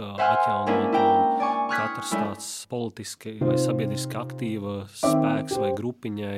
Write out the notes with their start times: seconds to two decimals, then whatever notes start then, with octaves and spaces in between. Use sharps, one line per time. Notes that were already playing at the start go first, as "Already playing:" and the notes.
0.18 C5 E5 F#5 G#5 C6 F6
0.66 G#3 A#3 C#4 D4 E4 G#4
0.92 E4 G5 A#5
1.40 D5 G#5 C#6
1.69 C#6 D#6 F6 F#6 G#6 B6
2.11 G#3 A3 C#4 D4 E4
3.41 C3 D#4 F4 C5
5.03 D#3 C4 C#5 E5 D6
5.51 G4 C5